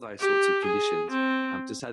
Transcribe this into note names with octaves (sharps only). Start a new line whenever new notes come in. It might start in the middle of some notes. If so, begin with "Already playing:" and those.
G4
G#4
C4